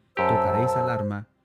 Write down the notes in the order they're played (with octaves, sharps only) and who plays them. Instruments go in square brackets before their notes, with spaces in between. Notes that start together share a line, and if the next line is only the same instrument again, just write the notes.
[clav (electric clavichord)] F#2 G4 [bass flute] C5 [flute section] A5 E6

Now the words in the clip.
tocaréis alarma